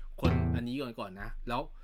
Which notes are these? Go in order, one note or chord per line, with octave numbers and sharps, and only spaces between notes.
E2 A2 C3